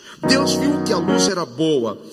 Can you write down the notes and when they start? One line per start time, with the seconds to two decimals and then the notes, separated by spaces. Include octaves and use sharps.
0.23 F#2 D#3 F#3 B3 D#4
1.08 F#3 C#4 F#4 A#4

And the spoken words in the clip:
Deus viu que a luz era boa,